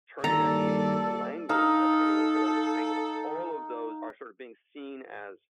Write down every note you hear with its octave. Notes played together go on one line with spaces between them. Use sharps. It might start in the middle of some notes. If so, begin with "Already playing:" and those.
G2 D#3 G3 A#3 A4 D5 A#5
D#4 A4 F5